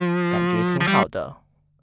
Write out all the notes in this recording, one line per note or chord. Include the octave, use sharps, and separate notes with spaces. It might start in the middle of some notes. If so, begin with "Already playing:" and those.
Already playing: F3
F3
G3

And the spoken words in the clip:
感觉挺好的，